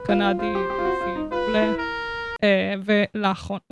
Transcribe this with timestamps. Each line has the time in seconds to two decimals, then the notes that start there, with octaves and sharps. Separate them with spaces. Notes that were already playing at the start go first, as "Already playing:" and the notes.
Already playing: B4
0.09 F4
0.24 F4
0.39 F4 C5
0.55 G4
0.70 G4
0.79 F4
0.85 F#4
1.01 F4
1.15 D#4
1.32 F4 B4
1.62 E4
1.78 A#4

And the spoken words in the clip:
קנדי, BC, מעולה. ולאחרונה,